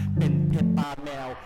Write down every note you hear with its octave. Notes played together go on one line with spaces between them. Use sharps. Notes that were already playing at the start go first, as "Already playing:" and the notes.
Already playing: G1 G2
D3 F3
F3 A3